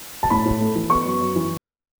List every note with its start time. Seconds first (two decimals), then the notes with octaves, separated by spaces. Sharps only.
0.23 A5
0.30 A2 B5
0.45 A2
0.61 A3
0.75 E3
0.90 B3 C#6
1.05 F#2
1.20 F#2
1.36 E3